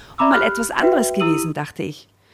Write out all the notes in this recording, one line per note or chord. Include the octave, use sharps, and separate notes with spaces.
D5 E5 A#5 B5 D6 E6
G4 B5 F6 F#6
F#4 B4 E5 G5
E4 G4 D#6 E6 D#7 F#7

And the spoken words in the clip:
und mal etwas anderes gewesen, dachte ich.